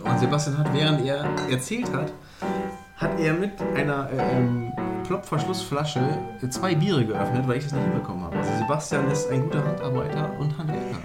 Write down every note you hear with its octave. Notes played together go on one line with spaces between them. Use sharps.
F#2 D3 F#3 G5
F#2 D3 F#3
F#2 D3 F#3
F#2 D3 F#3
F#2 E3 G3 G5
F#2 E3 G3
F#2 E3 G3
F#2 E3 G3 F#5
A2 F#3
A2 F#3 F#5
A2 F#3 G5
A2 F#3
E2 D3 G3 G5
E2 D3 G3
E2 D3 G3
G5
A5
E2 D3 G3 C5
B4
A4
B2 G3 C5
D5
B4
A4
B2 G3 G4
B2 G3 F#4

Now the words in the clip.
Und Sebastian hat, während er erzählt hat, hat er mit einer äh, ähm, Plopverschlussflasche zwei Biere geöffnet, weil ich das nicht hinbekommen habe. Also Sebastian ist ein guter Handarbeiter und Handwerker.